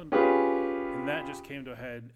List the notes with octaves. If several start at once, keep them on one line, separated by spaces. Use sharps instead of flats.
C#4 F4 G4 G#4 B4